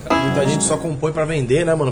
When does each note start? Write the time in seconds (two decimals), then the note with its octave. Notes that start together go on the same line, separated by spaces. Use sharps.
0.10 C#4 E4 G#4
0.28 F#3
0.45 G#2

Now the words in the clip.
cara, Muita eu gente acho só compõe pra vender, né, mano?